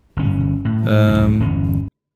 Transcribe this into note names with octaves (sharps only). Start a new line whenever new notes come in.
G1 C#4
A2
C#2 F#2 C3
G1 E2 C#4